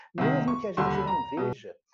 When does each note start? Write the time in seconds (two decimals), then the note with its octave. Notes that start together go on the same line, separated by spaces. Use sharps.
0.18 C2 C3 D#3
0.48 C#6
0.77 D#2 D3 G3 C6
0.93 B5
1.07 A#5
1.37 B2